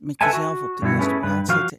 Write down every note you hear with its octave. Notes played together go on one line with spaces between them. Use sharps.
A4 B4 E5 F#5 G#5 A5
F#4
G2 B2 B3 E4 F#4
A3 C#4 E4 G#4 B4
G2 B4
F3 F#4 F5